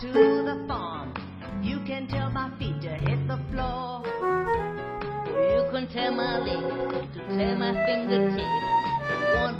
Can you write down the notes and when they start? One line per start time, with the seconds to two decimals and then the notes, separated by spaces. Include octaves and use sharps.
0.14 C#4 G#4 A4
1.48 G3
2.09 A#2 F#3
2.32 C4
2.60 D3
2.98 F2 C#3
3.49 D#1 A3
4.01 A#4
4.20 F#4
4.45 A#4
4.57 G#4
5.33 C#5
5.99 C#4 F#4 B4 C5 G#5
7.27 G3
7.74 E5
8.05 G3
8.42 A#5
9.01 D5